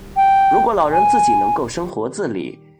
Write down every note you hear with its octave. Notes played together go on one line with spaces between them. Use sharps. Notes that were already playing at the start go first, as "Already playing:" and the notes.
G5
G#5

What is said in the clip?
如果老人自己能够生活自理，